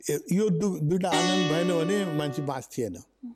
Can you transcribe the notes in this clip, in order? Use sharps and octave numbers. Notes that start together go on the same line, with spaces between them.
D4 F#4